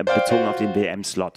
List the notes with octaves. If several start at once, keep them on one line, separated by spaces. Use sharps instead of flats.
C5 D5 F5 G5
F4 F#4 C5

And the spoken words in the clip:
bezogen auf den WM-Slot.